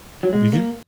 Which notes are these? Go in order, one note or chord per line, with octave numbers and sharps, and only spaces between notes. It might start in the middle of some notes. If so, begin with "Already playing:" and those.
F#3
G#3
A#3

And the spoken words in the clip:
Wie viel?